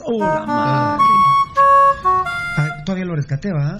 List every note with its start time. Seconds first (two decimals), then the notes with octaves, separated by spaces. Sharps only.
0.20 D#4
0.47 D4
0.99 C#6
1.56 C#5
2.04 F#4
2.25 F5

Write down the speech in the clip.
Oh, la madre. Ah, todavía lo rescaté, ¿va?